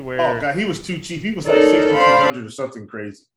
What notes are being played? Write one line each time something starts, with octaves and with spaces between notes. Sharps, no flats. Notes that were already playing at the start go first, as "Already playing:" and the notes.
D#4 A4 A#4 C#5 D5
D4 C5 F5 B5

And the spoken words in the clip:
Where oh god, he was too cheap. He was like sixty two hundred or something crazy.